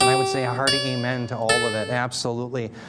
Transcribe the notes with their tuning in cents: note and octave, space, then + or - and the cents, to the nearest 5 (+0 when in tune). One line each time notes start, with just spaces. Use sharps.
G4 -20
C#5 +45
A4 -10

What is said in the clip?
And I would say a hearty amen to all of it. Absolutely.